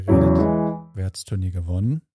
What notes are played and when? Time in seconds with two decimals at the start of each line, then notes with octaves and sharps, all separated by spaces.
0.08 E2 C#3 F#3 E4 C#5
0.39 E3 G#3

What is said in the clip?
geredet. Wer hat das Turnier gewonnen?